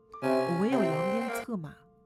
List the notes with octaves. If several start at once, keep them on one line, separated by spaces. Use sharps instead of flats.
C3 C#4
C3 C4
C4
A#3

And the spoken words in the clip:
我唯有扬鞭策马。